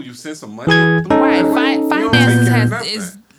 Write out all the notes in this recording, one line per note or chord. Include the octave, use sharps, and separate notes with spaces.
E3 G#4 G#5 G#6
C#4 D#4 A4
A#2 B3 G6